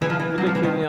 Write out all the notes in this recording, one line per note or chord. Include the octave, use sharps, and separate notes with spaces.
D#3 E3
F3
E3
F#3 G3 C4
F3
E3
D#3 F3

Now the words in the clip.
bu da kevni